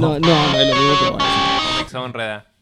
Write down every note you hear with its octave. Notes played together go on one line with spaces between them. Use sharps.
C#3 F3
D#5
F#4 C#5
C#4 G4
E2 D#4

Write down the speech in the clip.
No, no, no es lo mismo, pero bueno, ya está. Comic Zone Reda.